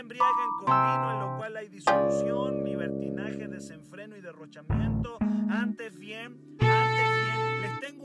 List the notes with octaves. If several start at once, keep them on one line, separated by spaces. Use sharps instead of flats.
A#5 B5 D6
C3 G5 G#5 C6 E6
C#2 C#3 F4 G4 C#5 D5 D#6
D1 A1 A3
G#3 A#3
B2 A4